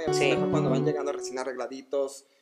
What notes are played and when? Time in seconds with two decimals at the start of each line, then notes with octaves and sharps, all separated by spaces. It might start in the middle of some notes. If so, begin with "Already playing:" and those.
0.07 D3 F#4
0.23 D4
0.37 F#3
0.53 D3
0.68 B3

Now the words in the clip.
Y a veces Sí. es mejor cuando van llegando recién arregladitos.